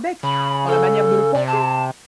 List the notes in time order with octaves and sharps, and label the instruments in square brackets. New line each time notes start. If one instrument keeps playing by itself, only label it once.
[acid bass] C#3 [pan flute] B5
[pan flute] A4
[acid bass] C3 [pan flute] D5
[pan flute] A5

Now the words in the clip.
d'être, dans la manière de le porter.